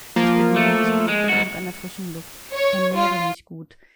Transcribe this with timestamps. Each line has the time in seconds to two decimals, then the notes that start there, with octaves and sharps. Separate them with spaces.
0.16 F3 A#3 F4
0.56 A3
1.08 G#3
1.29 G#2 F#4
2.54 C#5
2.95 F4